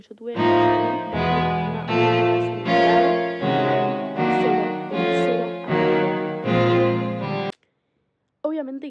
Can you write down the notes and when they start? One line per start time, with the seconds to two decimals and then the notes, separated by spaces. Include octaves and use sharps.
0.35 A2 F3 A#3 D#4
1.11 E2 B2 G#3 B3
1.87 A#2 F3 A3
2.62 F3 A3 C#4 F4 A#4
3.39 C3 D#3 G#3 C#4 F#4
4.15 D#3 F#3 A#3 D4 F#4
4.91 F3 A3 C#4 F4
5.67 D#3 F#3 A#3
6.44 A#2 F3 G#3 C4 F4
7.19 D3 G3